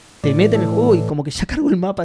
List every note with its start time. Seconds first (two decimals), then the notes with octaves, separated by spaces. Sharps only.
0.24 A2 D5
0.40 E3 A3
0.55 A2 A4
0.72 E3 A3
0.88 A2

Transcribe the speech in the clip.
te mete en el juego y como que ya cargó el mapa.